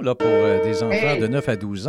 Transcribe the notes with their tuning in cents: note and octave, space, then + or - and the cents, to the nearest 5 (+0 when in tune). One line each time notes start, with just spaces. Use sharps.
D#4 +0 A4 +40